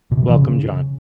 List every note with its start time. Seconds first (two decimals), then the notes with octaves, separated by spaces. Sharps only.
0.11 B2
0.17 C3
0.23 F#3
0.28 E3
0.34 C#3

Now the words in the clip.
Welcome, John.